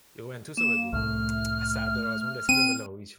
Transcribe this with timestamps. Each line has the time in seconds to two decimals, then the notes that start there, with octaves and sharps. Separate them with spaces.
0.57 A#3 E7
0.93 C2 A2 A3 F6
2.49 C4 D#7